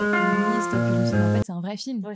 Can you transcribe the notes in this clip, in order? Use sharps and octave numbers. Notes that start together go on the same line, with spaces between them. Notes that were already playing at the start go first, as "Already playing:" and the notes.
Already playing: G#3
F4
F3
A#2
G#2